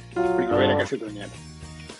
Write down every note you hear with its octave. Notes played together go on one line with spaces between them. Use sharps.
F#3 F4
G2 D3 D5